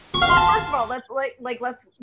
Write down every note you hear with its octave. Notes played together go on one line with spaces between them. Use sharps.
C#6
F5
C6
A5